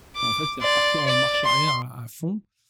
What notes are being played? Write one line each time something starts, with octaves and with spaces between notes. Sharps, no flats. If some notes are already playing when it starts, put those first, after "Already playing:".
D6
D5 C6
D5
C6